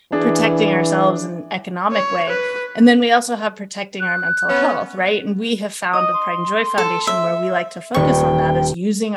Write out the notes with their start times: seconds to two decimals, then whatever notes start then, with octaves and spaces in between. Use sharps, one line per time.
0.12 E3 D4 G#4
1.92 C#5
2.29 B4
4.00 F#6
4.49 B3 C#4
5.93 D#5 D#6
6.14 C6
6.78 A4
7.07 E5
7.94 D#1 G5 C#6 C#7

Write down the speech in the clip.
protecting ourselves in an economic way. And then we also have protecting our mental health right? And we have found with pride and joy foundation where we like to focus on that is using